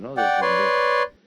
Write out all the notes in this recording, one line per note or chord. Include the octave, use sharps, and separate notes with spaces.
D5 F#5 G5
B4 C#5 D5 C6